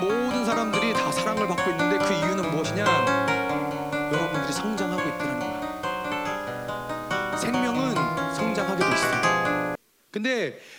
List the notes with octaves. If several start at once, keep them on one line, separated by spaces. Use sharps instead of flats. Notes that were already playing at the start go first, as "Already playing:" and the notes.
Already playing: F#3 D#5
C#4
G3
D#4
F3 D5
C4
F3
C4
F#3 C#5
D4
G3
D#4
E3
A2
F#3 C5
C#4
F#3 A#4
D3
F#3
D4
F3 B4
C#4
F#3
D4
F3 C#5
D4
F#3
D#4
F#3 C5
D4
A4
G3 G#4
B2
G#3
D#4
G3 F#4
D#4
F#3
D#3
E3 F4
C#4
F3
C#4
G#3 G4
E4
B2 F#4
G4
F3 G#4
D4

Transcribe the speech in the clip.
모든 사람들이 다 사랑을 받고 있는데 그 이유는 무엇이냐? 여러분들이 성장하고 있다는 거야. 생명은 성장하게 돼 있어. 근데